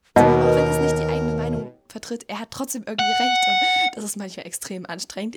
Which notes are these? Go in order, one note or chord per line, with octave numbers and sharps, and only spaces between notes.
D#2 G#2 B2 A#4
F#5